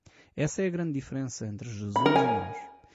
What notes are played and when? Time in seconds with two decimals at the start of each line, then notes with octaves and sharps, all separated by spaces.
1.96 B5
2.06 A#4
2.16 G#5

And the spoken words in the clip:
Essa é a grande diferença entre Jesus e nós